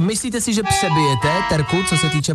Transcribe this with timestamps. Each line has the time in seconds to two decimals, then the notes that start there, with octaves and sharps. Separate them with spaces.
0.65 G4 G#5
0.90 B5
1.22 A#3 E4
1.68 F#4
1.91 F#4